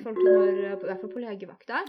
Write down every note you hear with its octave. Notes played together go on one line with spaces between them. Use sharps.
F#4
D5
G4